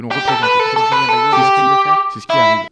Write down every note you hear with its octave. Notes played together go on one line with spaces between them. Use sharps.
G4
A4
B4
A4
A4
B4
A4
G4
E4